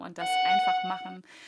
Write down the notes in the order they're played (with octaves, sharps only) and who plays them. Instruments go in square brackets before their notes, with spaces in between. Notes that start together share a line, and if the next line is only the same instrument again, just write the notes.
[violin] F#5